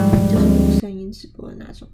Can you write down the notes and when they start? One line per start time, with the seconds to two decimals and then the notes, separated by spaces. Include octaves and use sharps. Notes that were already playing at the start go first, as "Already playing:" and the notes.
Already playing: G#2 F3 G3 G#3 G4
0.36 D2 D3 F3 G#3 C4